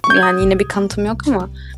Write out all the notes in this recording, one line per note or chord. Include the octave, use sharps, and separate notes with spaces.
C#6
G6
G#6
D#6